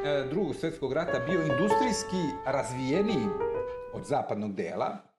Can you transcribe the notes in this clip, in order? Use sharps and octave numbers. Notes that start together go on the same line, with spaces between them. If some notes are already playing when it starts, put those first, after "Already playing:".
Already playing: G4
C#5
C#5
C#5
A4
G#4
G4
G#4
A#4
B4